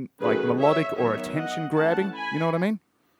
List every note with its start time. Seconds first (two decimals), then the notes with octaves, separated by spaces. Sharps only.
0.20 D#3 F#3 A3 C#4 G#4 B4
0.59 C#5 E5
0.97 D#3 F#3 B3 C#5 E5
1.37 D#5 F#5
1.75 E3 A3 C#4 F#5 A5
2.14 G#5 B5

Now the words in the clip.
like melodic or attention grabbing. You know what I mean?